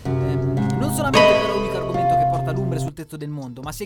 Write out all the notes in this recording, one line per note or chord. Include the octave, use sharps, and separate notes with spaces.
F#2 C3
G#2
A4 B4 C#5 D#5 E5 B5
F4